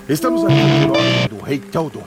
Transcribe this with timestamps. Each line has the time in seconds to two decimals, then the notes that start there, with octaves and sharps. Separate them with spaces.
0.18 E4
0.49 C#2 D3
0.95 B1 D5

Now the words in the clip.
Estamos aqui por ordem do rei Theodor.